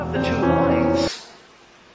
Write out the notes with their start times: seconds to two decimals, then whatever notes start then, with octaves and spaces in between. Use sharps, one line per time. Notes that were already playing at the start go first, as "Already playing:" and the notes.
Already playing: E1
0.15 F1 C4 C5
0.43 E3 C#4 C#5
0.69 E2 C#4 C#5